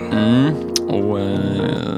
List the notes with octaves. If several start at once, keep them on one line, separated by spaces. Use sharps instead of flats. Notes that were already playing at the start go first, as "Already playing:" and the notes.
Already playing: F2 F3 A#3 F4
D#5
F2 F3 A#3 G#4
F4
F4
C3 D#3 A#3
A#4